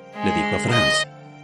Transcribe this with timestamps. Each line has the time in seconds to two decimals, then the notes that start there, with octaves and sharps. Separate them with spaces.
0.15 G#3
0.70 D#5